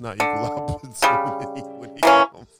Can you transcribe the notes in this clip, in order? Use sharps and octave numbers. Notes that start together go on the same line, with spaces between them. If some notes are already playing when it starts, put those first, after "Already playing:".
D3
C#3 G3
E3 A#3 C#4